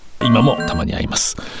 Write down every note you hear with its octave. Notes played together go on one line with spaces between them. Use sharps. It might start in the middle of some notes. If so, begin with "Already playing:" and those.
A#3 B3
F7
E3 G6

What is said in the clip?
今もたまに会います。